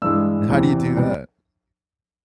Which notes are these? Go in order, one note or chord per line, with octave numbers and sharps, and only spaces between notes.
G2 E3 G#3 E6
E2 C3 E3
C3 G3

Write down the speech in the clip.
And how do you do that?